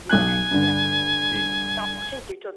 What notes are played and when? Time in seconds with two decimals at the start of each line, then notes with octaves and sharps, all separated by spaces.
0.09 B1 G#5 F#6
0.51 G2 D3